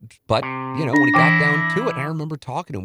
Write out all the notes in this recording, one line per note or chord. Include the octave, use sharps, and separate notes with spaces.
C3
D4 A#6
E3 D4 E4 G5 D6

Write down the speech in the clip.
but, you know, when he got down to it, I remember talking to him.